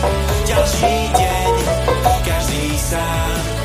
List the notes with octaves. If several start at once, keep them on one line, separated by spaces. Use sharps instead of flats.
G3
G#3
D5
F5
F#5
F#3
A#4
E5
C5
F#5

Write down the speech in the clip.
Ďalší deň sám,